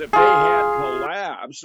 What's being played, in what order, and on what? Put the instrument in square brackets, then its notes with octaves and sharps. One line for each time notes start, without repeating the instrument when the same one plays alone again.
[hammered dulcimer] F4 G#4